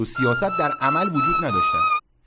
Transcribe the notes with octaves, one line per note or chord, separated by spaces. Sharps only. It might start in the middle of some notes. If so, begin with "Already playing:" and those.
F6
E6
E6
E6
D#6